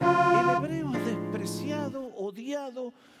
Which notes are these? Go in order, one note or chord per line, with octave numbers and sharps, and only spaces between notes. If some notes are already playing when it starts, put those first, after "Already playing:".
D2 C#3 F#3 F4
A2 F3 G#3 D4